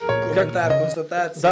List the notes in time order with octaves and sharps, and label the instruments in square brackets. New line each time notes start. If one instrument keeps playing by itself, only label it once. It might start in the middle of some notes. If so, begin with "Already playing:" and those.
Already playing: [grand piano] G#4 A#4
[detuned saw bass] A#2 [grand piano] C#5
[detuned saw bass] A#2
[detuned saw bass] C#3 [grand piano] D#5